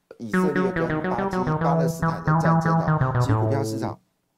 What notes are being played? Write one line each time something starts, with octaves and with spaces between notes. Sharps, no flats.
F#3
F#3
E3
D#3
F#3
G3
F#3
D#3
E3
E3
D#3
E3
E3
E3
D#3
C3
B2
A2